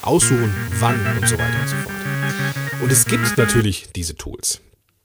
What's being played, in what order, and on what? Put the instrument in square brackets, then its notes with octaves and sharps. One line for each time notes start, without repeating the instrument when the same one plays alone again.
[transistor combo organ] A#2 F4
G3
A#2
A#2
G3 E5
A#2 E5
A#2 G5
A#2 G#5
C#3
G3
G3
C#3
G3 G#5
C#3
G#5
C#3
A#4
C#3
A#2 G#4
A#2 E4
G#3 F4
G#3 F4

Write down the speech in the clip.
aussuchen, wann und so weiter und so fort. Und es gibt natürlich diese Tools.